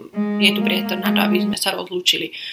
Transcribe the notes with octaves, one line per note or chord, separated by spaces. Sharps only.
G#3
A#3
G#3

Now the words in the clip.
je tu priestor na to, aby sme sa rozlúčili.